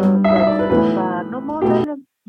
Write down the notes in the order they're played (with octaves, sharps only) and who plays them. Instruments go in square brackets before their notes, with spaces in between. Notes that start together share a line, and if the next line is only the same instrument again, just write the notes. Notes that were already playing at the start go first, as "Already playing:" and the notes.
Already playing: [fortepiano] G2 G3 B3
E5
E5
D5
B4
A2 E3 B3 B4
B2 A3 G4